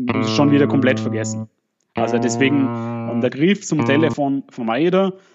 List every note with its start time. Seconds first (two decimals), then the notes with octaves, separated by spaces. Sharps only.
0.09 A#2
0.14 A2
1.97 A#2
3.79 A#2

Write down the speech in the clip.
ist schon wieder komplett vergessen. Also deswegen ähm, der Griff zum Telefon vermeiden